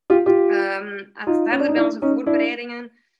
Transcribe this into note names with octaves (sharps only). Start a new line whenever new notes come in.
F4 G4
F4 G4
D#4 F4
C#4
D4
D#4
D4 E4
C#4 D#4
D4 E4